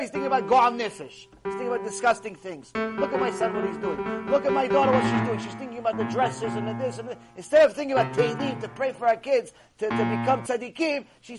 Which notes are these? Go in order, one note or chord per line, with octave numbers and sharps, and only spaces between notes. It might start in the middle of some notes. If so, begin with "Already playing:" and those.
G3
G3
A3
G3
F#3
G3
F#3
A3
G3
G3
G3
A3
G3
G3
G3
A2
A#2
A#2
A2
A2
A#2
C3
A#2
C3
D3
A#2
A#2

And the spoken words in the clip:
He's thinking about Go'al Nefesh. He's thinking about disgusting things. Look at my son, what he's doing. Look at my daughter, what she's doing. She's thinking about the dresses and the this and this. Instead of thinking about Tehillim, to pray for our kids, to, to become tzaddikim, she's